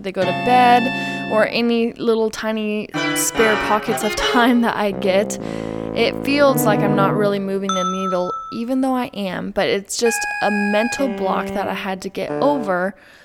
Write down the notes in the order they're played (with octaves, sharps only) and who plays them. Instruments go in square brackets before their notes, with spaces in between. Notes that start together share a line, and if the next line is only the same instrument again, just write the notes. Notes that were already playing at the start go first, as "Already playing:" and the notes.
[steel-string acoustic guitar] C#3 [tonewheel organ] G3 C4 F4 [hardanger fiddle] A5
[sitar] D3 E4 B4
F#2 A#2 C#3
E2 B2
F4 G#4
G#4 A4 C#5
[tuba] C2
A1
[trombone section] D3 D#3 [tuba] B3
[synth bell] E6
[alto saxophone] G#5
G3
D3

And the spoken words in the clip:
they go to bed, or any little tiny spare pockets of time that I get, it feels like I'm not really moving the needle, even though I am. But it's just a mental block that I had to get over